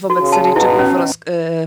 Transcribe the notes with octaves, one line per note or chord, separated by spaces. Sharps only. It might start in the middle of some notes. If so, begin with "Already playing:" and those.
F#4
C#3
A5
B2 E4
C#4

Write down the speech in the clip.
wobec Syryjczyków roz, y,